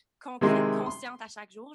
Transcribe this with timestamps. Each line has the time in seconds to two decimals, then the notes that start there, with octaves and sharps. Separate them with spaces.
0.41 C3 D#3 G#3 E4
0.86 C6